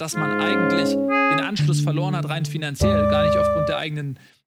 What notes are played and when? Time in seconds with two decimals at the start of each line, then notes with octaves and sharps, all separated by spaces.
0.14 G#2 F4
0.49 C#4
1.10 G#4
1.59 D3
2.81 D#2 G#2 G#3 D5